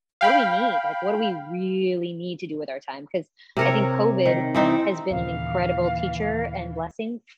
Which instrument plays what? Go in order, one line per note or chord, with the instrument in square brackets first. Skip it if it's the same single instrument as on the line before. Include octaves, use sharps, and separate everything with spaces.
[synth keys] F5 G5 B5
[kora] C3 A#4 C#5
D#3
E3 C4 D#4
[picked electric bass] D#2 A#2 C#3 [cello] E3 [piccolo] F5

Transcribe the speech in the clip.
What do we need? Like, what do we really need to do with our time? Because I think COVID has been an incredible teacher and blessing.